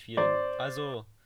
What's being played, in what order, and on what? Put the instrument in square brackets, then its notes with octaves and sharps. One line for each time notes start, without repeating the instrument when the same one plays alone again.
[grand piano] G#1 C5 D5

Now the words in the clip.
viel. Also,